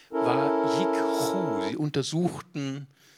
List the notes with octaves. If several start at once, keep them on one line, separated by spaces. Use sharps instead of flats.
C#4 E4 A4 A#4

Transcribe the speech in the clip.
war Yikhu. Sie untersuchten